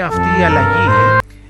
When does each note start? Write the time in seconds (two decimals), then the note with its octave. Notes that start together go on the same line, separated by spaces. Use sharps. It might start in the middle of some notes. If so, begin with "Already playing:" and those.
0.10 F2 A4
0.49 G2 A#4
0.88 A2 C5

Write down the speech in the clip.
αυτή η αλλαγή